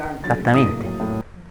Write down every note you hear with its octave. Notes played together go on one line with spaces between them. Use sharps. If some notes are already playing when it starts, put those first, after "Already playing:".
F#3 A6
A2
A2 D#6
A#3
F#3
A2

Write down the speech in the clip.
Anche Esattamente. Perché...